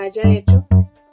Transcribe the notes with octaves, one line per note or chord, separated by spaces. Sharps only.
G2
F#2
F#2